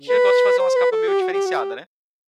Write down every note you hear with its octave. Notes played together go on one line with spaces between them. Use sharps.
B4
C5
B4
A4
G4
F#4
G4
F#4
G4